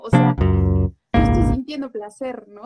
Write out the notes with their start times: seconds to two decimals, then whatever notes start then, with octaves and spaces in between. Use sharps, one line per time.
0.13 C3 F3 A#3 D4
0.38 C#2 F#2
1.14 D#1 G#1 C#2 A#3